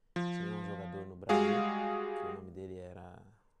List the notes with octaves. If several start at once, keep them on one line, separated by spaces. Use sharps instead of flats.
F3
G3 G#3 F#4 G#4 F5